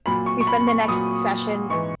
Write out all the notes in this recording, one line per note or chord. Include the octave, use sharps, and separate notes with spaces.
A#2 F#3 B5
C#6
C#6
B5
C#6
A#2 F#3 D#6
G#2 E3 C#6